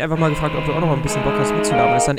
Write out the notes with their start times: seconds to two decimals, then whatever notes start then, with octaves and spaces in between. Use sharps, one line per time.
0.16 D#3 B4 C5
1.07 G#3 D#4 E4 A4
1.71 A#3 D#5 G5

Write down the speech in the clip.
einfach mal gefragt, ob du auch noch mal ein bisschen Bock hast mitzulabern. Das ist dein